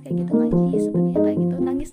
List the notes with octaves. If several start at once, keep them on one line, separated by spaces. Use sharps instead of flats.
F3
A#3 D#4
F3
G#3 D#4
F3
G#3 D#4
F3
C4 F4